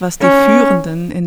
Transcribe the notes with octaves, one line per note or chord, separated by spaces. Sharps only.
C#4